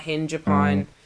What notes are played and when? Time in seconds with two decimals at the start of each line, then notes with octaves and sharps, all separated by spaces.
0.47 G2